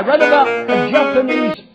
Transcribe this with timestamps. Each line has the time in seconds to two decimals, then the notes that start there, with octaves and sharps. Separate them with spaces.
0.20 G#3 B3
0.38 A#2
0.44 A#3
0.57 A#2
0.68 B3
0.74 G#3
0.92 G#3 C#4
1.11 G#3
1.28 A#2 D#4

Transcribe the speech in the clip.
read about a Japanese